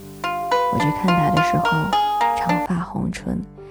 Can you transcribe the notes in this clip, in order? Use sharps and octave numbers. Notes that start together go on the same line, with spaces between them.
F4
B4
D4
F4
F4
A#4
G#4
A#3
D4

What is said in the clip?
我去看他的时候，长发红唇，